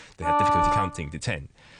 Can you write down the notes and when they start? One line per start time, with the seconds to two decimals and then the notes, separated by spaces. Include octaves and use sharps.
0.24 D4